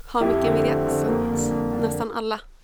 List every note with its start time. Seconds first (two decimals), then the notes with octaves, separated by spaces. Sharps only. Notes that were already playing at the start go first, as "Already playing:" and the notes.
0.21 F2 E4 G4
0.42 D3 A3 C4
0.64 F2
0.86 D3 A3 C4
1.07 F2 A#3
1.29 D3 G3 D4
1.50 F2
1.72 D3 G3 D4